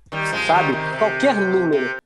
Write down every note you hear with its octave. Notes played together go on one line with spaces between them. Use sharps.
D#3 G3
F3 G#3
D#3 G3
C3 D#3
C3
C3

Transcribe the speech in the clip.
Sim. sabe? Qualquer número.